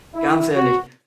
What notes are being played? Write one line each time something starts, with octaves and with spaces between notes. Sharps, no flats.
E4
F#4